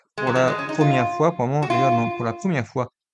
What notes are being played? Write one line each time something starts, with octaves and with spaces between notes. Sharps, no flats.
G#3
F#3
F3
G#3
C#4
D#4
F4
F#4
F4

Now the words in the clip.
pour la première fois, d'ailleurs pour la première fois